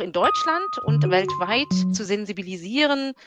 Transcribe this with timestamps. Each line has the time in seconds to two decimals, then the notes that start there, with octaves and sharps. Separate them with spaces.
0.24 D#6
0.88 D3
1.05 F#4
1.29 C6
1.71 F#3